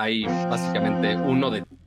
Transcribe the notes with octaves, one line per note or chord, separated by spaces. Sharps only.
F3 C4